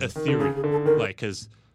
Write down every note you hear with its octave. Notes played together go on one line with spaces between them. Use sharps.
D#3
D3
C#3 G#4
G#4
D3
A4
D#3 A#4